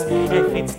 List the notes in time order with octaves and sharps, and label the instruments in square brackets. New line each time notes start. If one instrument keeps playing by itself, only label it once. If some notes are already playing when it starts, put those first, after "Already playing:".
Already playing: [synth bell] A#4
[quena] F4
[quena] F#4 [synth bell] A4